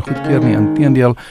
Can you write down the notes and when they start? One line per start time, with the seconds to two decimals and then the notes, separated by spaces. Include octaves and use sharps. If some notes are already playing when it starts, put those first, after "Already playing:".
0.07 C#3
0.15 C#4
0.24 D#3
0.33 D#4
0.42 G#3